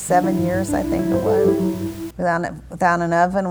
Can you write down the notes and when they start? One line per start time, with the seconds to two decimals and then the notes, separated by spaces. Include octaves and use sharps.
0.09 E3 D4
0.24 E3 E4
0.39 G2
0.54 G2
0.69 C2 D4
0.84 C2 E4
0.99 F#3 E4
1.13 G2 C5
1.26 G2 A4
1.37 G4
1.44 F#3 E4
1.59 F#3
1.74 G2